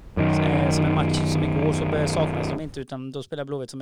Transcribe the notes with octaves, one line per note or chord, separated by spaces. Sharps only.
F#2 D#3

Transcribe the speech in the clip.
eh som en match som igår så saknas de inte utan då spelar Blåvitt som